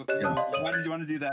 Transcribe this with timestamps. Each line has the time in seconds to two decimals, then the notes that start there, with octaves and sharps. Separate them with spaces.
0.08 G4 C#5 D#5 F#6 E7
0.24 A5 D#6 F#6
0.37 D5 D#5 F5 C6
0.52 A4 C#5 D#6 D#7 F#7
0.72 F#6 G#6 A6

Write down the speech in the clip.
Yeah. Why did you want to do that?